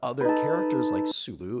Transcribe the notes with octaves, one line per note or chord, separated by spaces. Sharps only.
D#4 A4 B4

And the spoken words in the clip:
other characters like Sulu